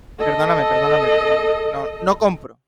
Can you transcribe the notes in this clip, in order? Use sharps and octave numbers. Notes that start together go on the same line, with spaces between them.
A4 D#5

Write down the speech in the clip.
Perdóname, perdóname, perdóname. No, no compro.